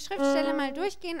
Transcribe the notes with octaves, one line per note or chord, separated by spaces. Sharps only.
C#4